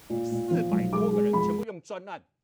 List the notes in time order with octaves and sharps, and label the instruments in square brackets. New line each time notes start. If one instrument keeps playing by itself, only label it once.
[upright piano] A#2
A#2
F3
B1
G#3 D6
G#3
F2 B5